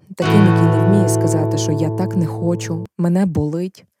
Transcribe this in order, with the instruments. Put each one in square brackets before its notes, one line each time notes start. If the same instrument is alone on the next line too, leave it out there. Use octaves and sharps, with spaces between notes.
[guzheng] A2 E3 F#4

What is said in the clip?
таким, який не вміє сказати, що я так не хочу, мене болить,